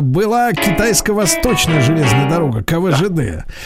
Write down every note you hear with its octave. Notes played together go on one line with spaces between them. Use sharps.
C#4 D4 E4 F4 G#4
D#4 E4
B2 F#4
A#2 G3 A#3 E4
G3 C#4 D4 F#4 G#4 A#4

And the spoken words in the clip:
была китайско-восточная железная дорога, КВЖД, да.